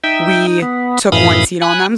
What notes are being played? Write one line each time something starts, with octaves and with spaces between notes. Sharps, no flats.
D#4 E5 G5
D#4
B3
F#2 A2 E3 F5 B5 D#6
G#5 B5 F#6